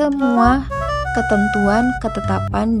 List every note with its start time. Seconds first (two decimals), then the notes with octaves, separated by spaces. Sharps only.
0.20 C#4
0.36 F#4
0.71 C#5
0.81 E5
0.88 D5
1.05 F#5
2.07 E5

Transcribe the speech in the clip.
semua ketentuan, ketetapan